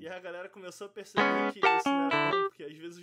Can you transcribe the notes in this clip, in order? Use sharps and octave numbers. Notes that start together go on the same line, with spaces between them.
G#3 B3 C#4
G4 A#4 F#5 A5
C#4
D3 E4
G4